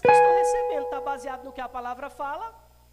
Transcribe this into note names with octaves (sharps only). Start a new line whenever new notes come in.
B4 G#5